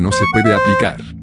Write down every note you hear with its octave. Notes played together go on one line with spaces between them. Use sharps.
C5
C#6
F#5
E5
C5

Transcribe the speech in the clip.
no se puede aplicar.